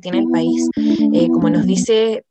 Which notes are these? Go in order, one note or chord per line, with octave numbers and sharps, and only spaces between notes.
B3 E4
A3 D4
E4
A3 D4
B3 E4
A3 D4
A3
F#3 B3
B3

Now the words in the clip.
tiene el país. Eh, como nos dice,